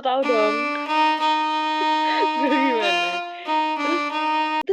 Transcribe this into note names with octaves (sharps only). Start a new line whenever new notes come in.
D4
D#4
D#4
D#4
F4
D#4
D4
D#4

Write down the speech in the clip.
tahu dong. Gue gimana? Terus itu